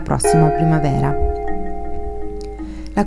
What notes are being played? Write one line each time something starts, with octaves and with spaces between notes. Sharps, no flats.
F4 G#4 F5 G5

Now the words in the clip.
prossima primavera. La